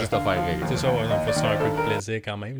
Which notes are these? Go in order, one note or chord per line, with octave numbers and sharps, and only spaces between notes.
D3 F5
F3
D#2
D#2
D#2 D#5
D5
D#3
C5
G2 A4
A#4